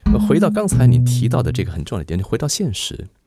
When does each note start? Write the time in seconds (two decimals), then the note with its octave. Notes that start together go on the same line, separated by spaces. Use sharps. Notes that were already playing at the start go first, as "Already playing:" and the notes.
0.06 G#3
0.72 B2